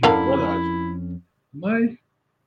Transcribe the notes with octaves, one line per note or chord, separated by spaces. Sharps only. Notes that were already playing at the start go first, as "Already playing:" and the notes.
F2 D3 C#4 E4 A#4 F5